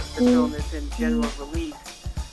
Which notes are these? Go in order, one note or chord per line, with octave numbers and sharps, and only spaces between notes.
B3
A#3